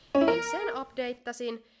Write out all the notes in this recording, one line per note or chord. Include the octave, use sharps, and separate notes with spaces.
C#4
E4
A#4